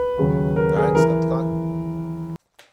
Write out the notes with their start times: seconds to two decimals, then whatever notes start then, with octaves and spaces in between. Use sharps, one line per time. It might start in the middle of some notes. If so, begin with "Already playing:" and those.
Already playing: B4
0.18 D#2 C#3 F#3
0.56 A#4
0.76 G#4
0.95 E3 A#4